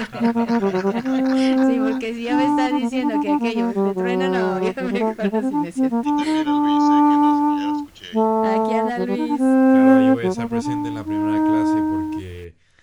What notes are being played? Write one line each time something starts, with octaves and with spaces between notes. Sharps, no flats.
A#3
A#3
A#3
G3
F#3
G3
A#3
C4
D4
D4
A#3
C4
D4
D4
D4
A#3
A#3
G3
F#3
F#3
G3
A3
G3
A3
C4
D4
C4
A#3
D4
D#4
D4
A3
F#3
G3
D#4
D4
C4
F#3
A#3
A#3
D4
D#4